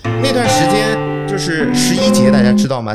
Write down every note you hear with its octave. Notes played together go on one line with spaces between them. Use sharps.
A#2 C4 F4 A4
D3 C4 D4 G5
G4
D3 F#3 B3
G#3 C4 F#4 C5